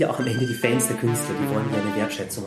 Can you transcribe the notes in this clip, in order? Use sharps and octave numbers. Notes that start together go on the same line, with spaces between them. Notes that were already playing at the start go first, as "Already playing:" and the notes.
G6
A3
D3
C#3
D4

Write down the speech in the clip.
ja auch am Ende die Fans der Künstler, die wollen ja eine Wertschätzung